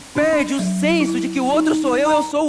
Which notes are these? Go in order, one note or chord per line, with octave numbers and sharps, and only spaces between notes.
D4
D4
F#3
E4
D#4
A#5